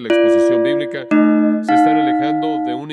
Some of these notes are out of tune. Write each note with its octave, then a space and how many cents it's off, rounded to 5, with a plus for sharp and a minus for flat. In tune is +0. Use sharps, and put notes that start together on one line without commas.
F4 -35 D5 +0
A3 +0 D#4 -30 D#5 +0
D#4 +0 F5 +30